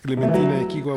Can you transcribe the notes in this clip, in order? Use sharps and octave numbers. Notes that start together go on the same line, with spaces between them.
C3
A3
E3
F#3